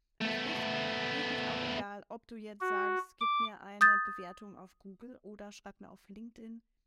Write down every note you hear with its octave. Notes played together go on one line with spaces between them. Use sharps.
A3 B3
F#4
D6
D#6 G6 A6